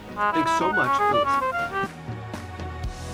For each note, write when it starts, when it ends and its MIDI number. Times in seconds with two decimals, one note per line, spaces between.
0.18 0.32 56
0.32 0.41 64
0.45 0.58 64
0.60 0.72 63
0.72 0.82 78
0.85 0.96 61
0.99 1.09 68
1.13 1.22 74
1.25 1.40 61
1.41 1.48 72
1.53 1.66 77
1.72 1.84 67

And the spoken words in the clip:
Thanks so much for listening.